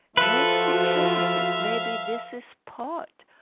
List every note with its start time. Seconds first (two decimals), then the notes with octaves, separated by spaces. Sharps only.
0.17 F3 F4 F#4 A4 B4 E5 F5